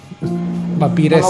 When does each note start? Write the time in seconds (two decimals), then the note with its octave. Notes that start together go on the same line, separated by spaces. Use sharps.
0.22 A#1 F4
0.46 A#1
0.69 A#1
0.92 F3